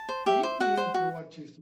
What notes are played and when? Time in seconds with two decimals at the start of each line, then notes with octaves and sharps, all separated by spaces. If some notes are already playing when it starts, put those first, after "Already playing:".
Already playing: A5
0.09 C5
0.26 G4 E5
0.43 C5
0.60 F#4 F#5
0.77 C5
0.94 F#4